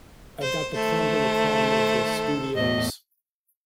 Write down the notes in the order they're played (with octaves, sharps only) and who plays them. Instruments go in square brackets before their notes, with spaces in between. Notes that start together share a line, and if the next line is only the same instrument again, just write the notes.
[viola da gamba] C5
[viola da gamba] D#3 A4 C5 [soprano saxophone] A3
[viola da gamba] E2 A2 [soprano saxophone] D#5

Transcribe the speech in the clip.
I've got the creme de la creme of the studios,